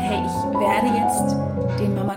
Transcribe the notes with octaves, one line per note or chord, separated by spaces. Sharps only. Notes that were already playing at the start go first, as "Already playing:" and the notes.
Already playing: F2 F3 B3 F#5
A5
A2 G#3 C#4 A5
A5
B5
A5
G#2 G#3 B3 G#5
G#5
F#5
F#2 C#3 G#3 C#4 D5
B2 F#3 C#4 B4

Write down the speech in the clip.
hey, ich werde jetzt den Mama